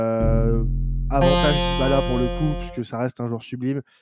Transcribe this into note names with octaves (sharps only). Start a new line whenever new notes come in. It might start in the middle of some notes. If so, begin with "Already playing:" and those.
F1
F3